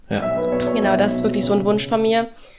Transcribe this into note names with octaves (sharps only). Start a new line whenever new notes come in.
B1 E5
B4
B2 C#5
C#5
B1 E5
B2
C#3